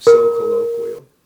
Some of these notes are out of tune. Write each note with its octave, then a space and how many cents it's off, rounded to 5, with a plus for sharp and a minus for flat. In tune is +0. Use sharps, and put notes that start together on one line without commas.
A#4 +0